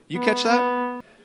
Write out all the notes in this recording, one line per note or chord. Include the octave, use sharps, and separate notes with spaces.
B3
B3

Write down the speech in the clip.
You catch that?